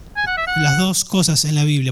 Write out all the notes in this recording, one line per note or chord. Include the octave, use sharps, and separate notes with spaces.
G#5
F#5
E5
F#5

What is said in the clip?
las dos cosas en la Biblia.